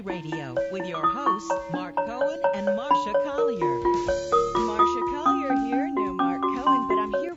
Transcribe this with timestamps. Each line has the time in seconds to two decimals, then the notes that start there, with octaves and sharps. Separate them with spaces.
0.10 E4
0.32 E4
0.57 C#5
0.80 E4
0.94 D6
1.03 E4 D#6
1.26 E4 C#6
1.50 C#5 A#5
1.74 D4
1.97 C#5 A#5
2.21 C#5
2.44 C#5 A#5
2.67 C#5
2.91 D4 B5
3.14 C#5
3.38 A#4
3.62 F4
3.85 F4
4.08 C#5
4.32 A#4 D#6
4.55 F4 D6
4.79 F4 D#6
5.02 F4
5.26 C#4 D#6
5.50 C#4
5.73 C#4
5.97 F#4
6.19 C#4 D6
6.43 F#4 D6
6.67 C#4 C6
6.90 F#4
7.14 C#5